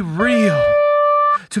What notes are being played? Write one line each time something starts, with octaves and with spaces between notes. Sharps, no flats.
D5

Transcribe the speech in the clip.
real, to